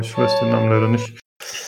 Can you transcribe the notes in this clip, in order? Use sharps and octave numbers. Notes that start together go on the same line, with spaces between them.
C#5 A5
B4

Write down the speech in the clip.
Ich weiß den Namen leider nicht.